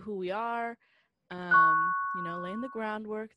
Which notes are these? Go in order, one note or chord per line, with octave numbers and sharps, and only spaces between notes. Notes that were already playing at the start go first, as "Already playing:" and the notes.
C#6 F#6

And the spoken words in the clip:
who we are, um, you know, laying the groundwork,